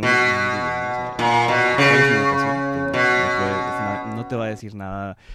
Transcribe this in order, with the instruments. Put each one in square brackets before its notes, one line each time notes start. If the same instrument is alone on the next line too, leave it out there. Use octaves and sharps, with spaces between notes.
[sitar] B2
A#2
B2
C#3
B2